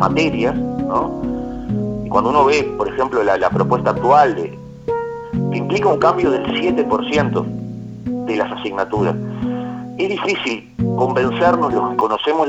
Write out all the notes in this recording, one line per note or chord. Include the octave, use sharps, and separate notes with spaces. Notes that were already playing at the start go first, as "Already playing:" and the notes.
Already playing: C#3 F3 G#3
C#4
B3
B3
C#4
F4
D#4
B3
A#2 G#3
B3
F#4
G#4
C#3 F3 G#3
B4
A#4
C#3 F#3 A#3
G#4
F#4
C#4
A#3
B3
B3
A#2 F3 G#3
B3
B2 G#3
B3
A#2 F#3 A#3
A#3
B3
F#4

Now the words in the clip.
materias, ¿no? Y cuando uno ve, por ejemplo, la, propuesta actual de implica un cambio del 7% de las asignaturas, es difícil convencernos los que conocemos